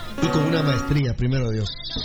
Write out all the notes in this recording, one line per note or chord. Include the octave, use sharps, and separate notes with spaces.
B2 C#4